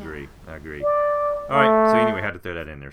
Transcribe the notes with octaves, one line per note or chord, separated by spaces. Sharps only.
D5
A3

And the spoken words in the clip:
agree. I agree. All right. So anyway, I had to throw that in there.